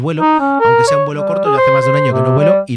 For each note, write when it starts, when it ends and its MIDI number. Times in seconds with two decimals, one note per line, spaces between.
0.18 0.37 63
0.40 0.59 61
0.60 0.83 70
0.88 1.04 73
1.13 1.45 55
1.45 1.56 68
1.58 1.78 72
1.81 2.07 72
2.12 2.34 48
2.38 2.58 55